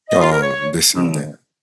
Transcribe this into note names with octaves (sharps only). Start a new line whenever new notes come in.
D#5
F4
A#4
C#5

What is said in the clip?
ああ、ですよね。